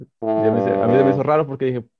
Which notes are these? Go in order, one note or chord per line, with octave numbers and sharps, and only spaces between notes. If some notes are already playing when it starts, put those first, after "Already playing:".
A2
G2
G2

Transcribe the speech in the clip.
a mí se me hizo raro porque dije,